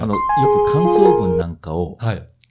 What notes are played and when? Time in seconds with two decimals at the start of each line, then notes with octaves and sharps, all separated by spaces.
0.13 C6
0.29 G#5
0.45 G#4
0.85 F4
0.95 G#4
1.05 A#4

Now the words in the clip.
あの、よく感想文なんかを、はい。